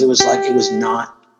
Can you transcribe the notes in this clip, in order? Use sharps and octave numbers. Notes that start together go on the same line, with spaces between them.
G4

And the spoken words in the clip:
it was like, it was not,